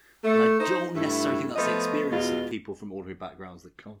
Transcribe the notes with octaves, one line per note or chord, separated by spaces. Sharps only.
A3
D#4 C5
G2 A3 E4
F3 A3 B3 D#5
E2 B2 G#3 F4